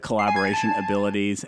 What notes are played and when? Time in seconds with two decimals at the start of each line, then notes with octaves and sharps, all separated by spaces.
0.19 C7
0.28 G#5
0.36 G#6
0.45 A6
0.53 A5